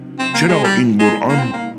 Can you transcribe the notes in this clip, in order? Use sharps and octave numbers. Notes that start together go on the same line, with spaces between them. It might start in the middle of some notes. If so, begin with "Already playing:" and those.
C4
A#3
G#3
G3
G#3
A#3
C4
A#3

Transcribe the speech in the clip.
چرا این قرآن